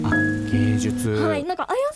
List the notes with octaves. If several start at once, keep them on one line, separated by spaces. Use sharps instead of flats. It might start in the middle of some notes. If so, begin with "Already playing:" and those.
Already playing: D#3 A#3
G#2 G#6
B3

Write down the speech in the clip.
あ芸術、はい、なんかあや